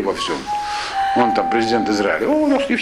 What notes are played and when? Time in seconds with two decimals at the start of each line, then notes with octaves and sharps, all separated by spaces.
0.17 C#6
0.27 B5
0.47 G#5
0.94 G5
2.47 D#5
2.56 C#5